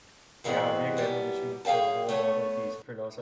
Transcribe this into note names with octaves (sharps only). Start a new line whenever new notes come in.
G#2 E3 G#3 B3 C4 F#4
F#2 G3 B3
F#2 G#4 F5 G5 A5
A3 B3 C#5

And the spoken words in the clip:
jeg har virkelig ændret mit syn på, nu ved jeg godt, at de selvfølgelig også